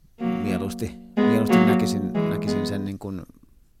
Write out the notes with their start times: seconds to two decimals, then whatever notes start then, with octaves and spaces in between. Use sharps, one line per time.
0.19 F#3 A#3
1.17 G#3 B3
1.49 F#3 A#3
2.15 E3 G#3
2.47 G#3 B3